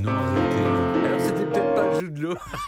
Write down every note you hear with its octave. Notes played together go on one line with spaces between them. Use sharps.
C3
F3 A3 D#4
C3
F3 A3 D#4
D#3
A#3 C#4 F4
D#3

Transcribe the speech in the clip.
Non, arrêtez. Alors, c'était peut-être pas le jus de l'eau.